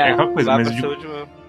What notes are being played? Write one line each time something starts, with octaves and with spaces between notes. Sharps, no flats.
F4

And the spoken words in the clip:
É, é aquela coisa, mas eu digo...